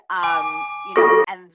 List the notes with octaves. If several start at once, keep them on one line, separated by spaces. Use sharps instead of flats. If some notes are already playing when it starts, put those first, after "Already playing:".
G#5 D6
F4 A4 C#6 A#6